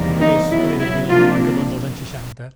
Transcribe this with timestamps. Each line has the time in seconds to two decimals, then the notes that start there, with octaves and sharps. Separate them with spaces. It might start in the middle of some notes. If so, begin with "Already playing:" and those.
Already playing: E2 C3 D#3 G3 A#3
0.21 D#4
0.50 C#3 F#3 B3 E4
0.80 E4
1.09 C3 F3 A#3 D4 F4